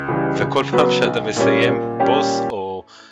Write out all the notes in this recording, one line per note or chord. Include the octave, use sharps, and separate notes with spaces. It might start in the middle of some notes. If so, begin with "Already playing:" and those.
Already playing: C#2
C#3 E3 G3
C#3
F#3 B3 F#4 B4
B1
A#2 G3 C#4
A#2
G3 C#4 G4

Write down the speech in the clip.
וכל פעם שאתה מסיים בוס או